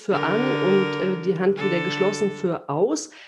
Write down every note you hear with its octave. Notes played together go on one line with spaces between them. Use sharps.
D3 A#4
D3 A4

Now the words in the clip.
für an und äh, die Hand wieder geschlossen für aus,